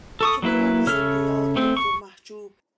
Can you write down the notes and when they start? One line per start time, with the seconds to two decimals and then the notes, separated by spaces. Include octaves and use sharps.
0.21 A4 C#6 D#6
0.42 F#3 A#3 E4 B4
0.87 C#3 A4 C#5 E5 F6
1.56 A3 C4
1.77 C#6